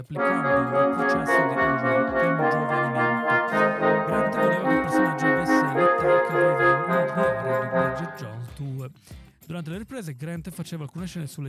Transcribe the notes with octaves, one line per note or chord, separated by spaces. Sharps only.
C#3 F#3 A#3 C#4 G#4
C#3 F#3 A#3 C#4 G#4
C#3 F#3 A#3 C#4 G#4
C#3 F#3 A#3 C#4 G#4
C3 F3 A#3 C#4 F#4
C3 F3 A#3 C#4 F#4
C3 F3 A#3 C#4 F#4
C3 F3 A#3 C#4 F#4
D#3 A#3 F4
D#3 A#3 F4
D#3 A#3 F4
D#3 A#3 F4
F2 C3 D#3 G#3 D#4
F2 C3 D#3 G#3 D#4
F2 C3 D#3 G#3 D#4
F2 C3 D#3 G#3 D#4
G#2 F3 C4 D#4 F#4
G#2 F3 C4 D#4 F#4
G#2 F3 C4 D#4 F#4
G#2 F3 C4 D#4 F#4
F3 A#3 F4 G#4
F3 A#3 F4 G#4
F3 A#3 F4 G#4
F3 A#3 F4 G#4
C3 F3 G#3
C3 F3 G#3
C3 F3 G#3
C3 F3 G#3